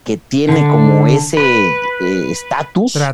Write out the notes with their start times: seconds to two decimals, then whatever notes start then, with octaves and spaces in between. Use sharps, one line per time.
0.49 D3
1.37 B4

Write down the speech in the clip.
que tiene como ese eh, estatus